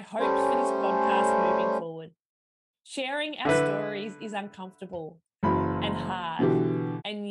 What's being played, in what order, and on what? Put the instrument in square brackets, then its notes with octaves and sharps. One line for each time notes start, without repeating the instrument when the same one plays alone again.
[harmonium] G3 A3 C#4 C5
[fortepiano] D3 E4 B4
[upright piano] F#1 F#2 E3 B5
B2 D3 E3 G4